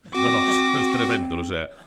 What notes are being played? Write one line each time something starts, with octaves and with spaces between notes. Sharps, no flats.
C4 F#4 D6 A#6